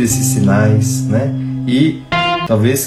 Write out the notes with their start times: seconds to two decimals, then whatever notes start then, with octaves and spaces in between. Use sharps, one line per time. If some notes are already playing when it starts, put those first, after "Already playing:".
0.10 C3
2.12 E3 F4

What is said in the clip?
esses sinais, né? E talvez